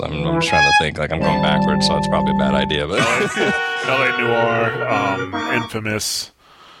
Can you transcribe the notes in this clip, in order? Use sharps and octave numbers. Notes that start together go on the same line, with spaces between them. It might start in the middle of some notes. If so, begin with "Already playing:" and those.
E3
G#5
G#1 F3 G3 A5
F#4 D6 D#6
F#4 A#4 G5
B2 F#4 A#4 F5 C#6
A4
C#4 D6
A#3 D#4 C#6 D6